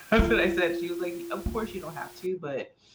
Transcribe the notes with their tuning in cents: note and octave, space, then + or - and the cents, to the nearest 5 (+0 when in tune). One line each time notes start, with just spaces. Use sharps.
F4 -40
F4 +25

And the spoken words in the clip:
That's what I said. She was like, of course you don't have to, but